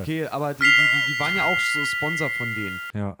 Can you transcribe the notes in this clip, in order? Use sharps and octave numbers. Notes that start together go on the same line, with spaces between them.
F6 B6 C7 F7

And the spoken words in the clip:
okay, aber die, die, die, die waren ja auch so Sponsor von denen. Ja.